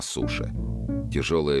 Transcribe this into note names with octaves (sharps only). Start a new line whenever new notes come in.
A#1 A2 D4
A#1 A2
B1 A2 C#4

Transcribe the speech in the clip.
суше. Тяжелое